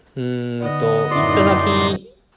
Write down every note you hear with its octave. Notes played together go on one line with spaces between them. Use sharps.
D3 B3 D#4 D5 D#5
F#2 A2 D#4 E4 D5 E5 C6